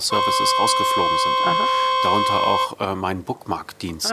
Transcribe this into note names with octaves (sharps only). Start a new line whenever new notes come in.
C5 C#6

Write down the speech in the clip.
Services rausgeflogen sind. Aha. Darunter auch äh, mein Bookmark-Dienst.